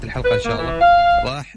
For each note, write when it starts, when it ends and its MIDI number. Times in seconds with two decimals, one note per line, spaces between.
0.24 0.38 71
0.44 0.53 58
0.58 0.79 52
0.81 1.21 77